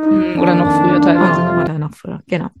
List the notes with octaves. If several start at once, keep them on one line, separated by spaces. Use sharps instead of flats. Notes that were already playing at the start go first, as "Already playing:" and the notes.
Already playing: D#4
F2 D#3 A#3 D4
F2 C3 F3 C4 F4